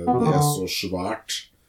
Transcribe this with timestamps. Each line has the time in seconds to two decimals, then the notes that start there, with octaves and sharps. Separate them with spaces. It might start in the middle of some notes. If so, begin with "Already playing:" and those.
0.07 B3
0.13 B2
0.19 A#3
0.26 D#3
0.32 D3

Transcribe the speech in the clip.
det er så svært,